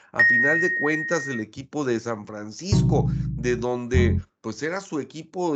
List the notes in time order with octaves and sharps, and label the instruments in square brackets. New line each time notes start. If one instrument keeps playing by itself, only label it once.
[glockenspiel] A#6
[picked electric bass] A#1 C3 D#3 F#3
F1 F2 G#2 G#3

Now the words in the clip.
A final de cuentas, el equipo de San Francisco, de donde pues era su equipo